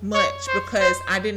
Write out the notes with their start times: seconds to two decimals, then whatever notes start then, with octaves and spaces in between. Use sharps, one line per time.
0.15 C#5
0.48 C5
0.81 C5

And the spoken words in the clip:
much because I did